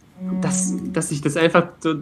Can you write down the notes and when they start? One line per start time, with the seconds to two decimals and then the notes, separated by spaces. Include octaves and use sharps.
0.16 F#3